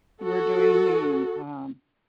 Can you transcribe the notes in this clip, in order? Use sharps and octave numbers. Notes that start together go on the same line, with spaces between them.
F#4 A4